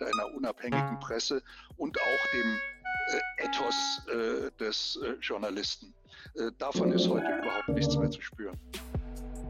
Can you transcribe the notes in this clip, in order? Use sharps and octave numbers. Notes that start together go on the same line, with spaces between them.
D#6
C#3
C#5
F#5
C#4
F3 F#3 A3 C4 D4
D4 E4 F#5 G#5
G#5 C#6 F6
D2 C#3 A#3 D4